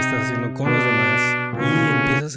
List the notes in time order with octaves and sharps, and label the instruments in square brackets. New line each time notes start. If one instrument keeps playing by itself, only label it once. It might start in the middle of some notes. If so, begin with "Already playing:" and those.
Already playing: [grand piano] C3 [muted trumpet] D#4
[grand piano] B2 [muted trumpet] D4
[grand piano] A#2
[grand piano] B2 [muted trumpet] C#4
[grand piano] C#3
D3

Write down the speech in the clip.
estás haciendo con los demás y empiezas